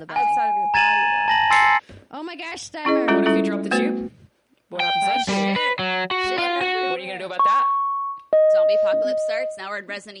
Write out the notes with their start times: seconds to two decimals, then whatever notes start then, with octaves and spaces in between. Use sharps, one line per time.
0.16 G#5
0.74 A#5 G#6 A6 D#7 E7 F#7
1.28 A5 A#6 F#7
1.50 G#5 C6 E6 A6 C7 C#7
2.85 C#4 E4 G#4 D#5
3.08 G3 G#3 C#4 F4 A4
3.26 G3 C#4 E4 A4
3.71 A3 B3 F#4 B4 C5
4.80 G5
5.28 G3
5.56 B4
5.79 F#3
6.11 F#4
6.38 F4
6.61 F#4
7.39 C#6
8.33 D#5